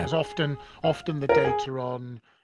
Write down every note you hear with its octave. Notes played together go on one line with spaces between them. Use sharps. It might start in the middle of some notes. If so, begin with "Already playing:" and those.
Already playing: G#4
F5
A#4
G#4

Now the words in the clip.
because often, often the data on